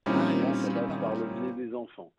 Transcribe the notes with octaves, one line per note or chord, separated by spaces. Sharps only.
A#2 G3 C4 C#4 D#4 E4